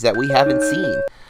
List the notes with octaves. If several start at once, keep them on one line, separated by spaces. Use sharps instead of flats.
G6
C#5
D#4
G6
C#5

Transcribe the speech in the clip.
that we haven't seen.